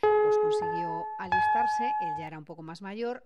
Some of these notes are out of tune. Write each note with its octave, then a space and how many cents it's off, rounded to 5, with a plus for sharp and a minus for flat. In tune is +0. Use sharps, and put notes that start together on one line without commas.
G#4 +35
A5 -30
G#5 +40